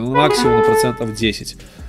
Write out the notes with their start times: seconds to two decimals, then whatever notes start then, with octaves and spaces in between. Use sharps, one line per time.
0.15 B4
0.22 F#4
0.30 G#4
0.37 B3
0.45 A4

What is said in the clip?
ну максимум на процентов 10